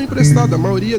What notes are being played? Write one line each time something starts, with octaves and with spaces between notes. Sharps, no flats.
G2
D3
B2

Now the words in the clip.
emprestado, a maioria